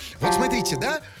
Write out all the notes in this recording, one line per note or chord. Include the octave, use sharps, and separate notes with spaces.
F3 F#3 G4